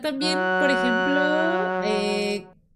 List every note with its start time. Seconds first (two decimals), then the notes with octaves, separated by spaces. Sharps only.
0.22 F#3 F#6